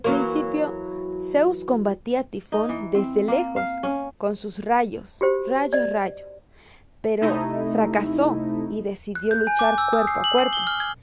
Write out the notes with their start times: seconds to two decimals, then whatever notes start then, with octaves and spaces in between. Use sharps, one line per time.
0.04 E3 F#3 A#3
2.52 D#4
2.69 E3
2.95 C4
3.28 A#3
3.56 F5
3.83 C#4
5.21 F#4 G4 C5
5.73 D5 D#5
7.21 C3 A3 D#4 E4
9.15 F#6
9.31 G6
9.47 G#5
9.59 D6
9.78 E6
9.93 D#6
10.07 C7
10.24 F#7
10.38 C7
10.53 G7
10.67 F6
10.80 G#6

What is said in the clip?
principio, Zeus combatía a Tifón desde lejos, con sus rayos, rayo a rayo, pero fracasó y decidió luchar cuerpo a cuerpo,